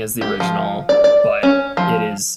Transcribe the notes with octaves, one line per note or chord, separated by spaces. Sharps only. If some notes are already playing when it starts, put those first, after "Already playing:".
G4
F3
D5
D5
C#4
F3